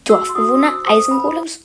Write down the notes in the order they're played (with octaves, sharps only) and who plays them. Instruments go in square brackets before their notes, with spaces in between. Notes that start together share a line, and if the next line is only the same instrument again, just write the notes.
[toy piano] F#4 E6
C6
F#4 D#6
C5 E6
C5 D#6
C5 B5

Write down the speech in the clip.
Dorfbewohner, Eisengolems